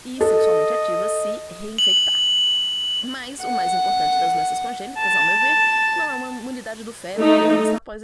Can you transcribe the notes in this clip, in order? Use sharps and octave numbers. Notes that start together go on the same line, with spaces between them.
A4 D#5
F#7
F#5
A5
A3 D#4